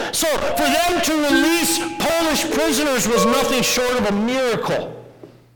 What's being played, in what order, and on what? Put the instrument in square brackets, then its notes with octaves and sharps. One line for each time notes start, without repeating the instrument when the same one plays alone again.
[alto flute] F5
D5
[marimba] E4 G6 [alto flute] G#5
[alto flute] A4
[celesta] A#4 B4 D5 C#6 D7